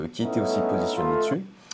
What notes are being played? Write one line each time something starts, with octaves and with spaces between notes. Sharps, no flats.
A3 B3 C#4 D#4 E4
A3 F4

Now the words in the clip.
qui étaient aussi positionnées dessus.